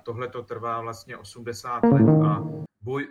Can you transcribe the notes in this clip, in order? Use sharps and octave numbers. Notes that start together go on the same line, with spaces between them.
A#3
C#3
A2
D#3